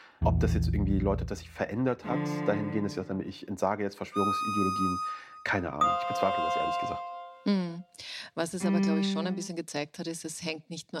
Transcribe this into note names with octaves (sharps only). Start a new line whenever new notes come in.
A#1 E2
D3 F3
D#6
C5 F5 D#6
G3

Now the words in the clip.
Ob das jetzt irgendwie Leute, das sich verändert hat, dahingehend ist ja, ich entsage jetzt Verschwörungsideologien, keine Ahnung. Ich bezweifle das ehrlich gesagt. Mhm. Was es aber, glaube ich, schon ein bisschen gezeigt hat, ist, es hängt nicht nur